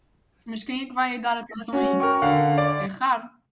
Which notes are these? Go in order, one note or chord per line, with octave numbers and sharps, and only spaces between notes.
C#4 F#4
A#4 G5 C#6
D3 F5 F#5
D5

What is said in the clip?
Mas quem é que vai dar atenção a isso? É raro.